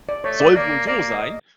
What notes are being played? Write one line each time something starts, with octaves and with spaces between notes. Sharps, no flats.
D5
A3 C#5
D5
A#3 D5
A#3 D5
D#5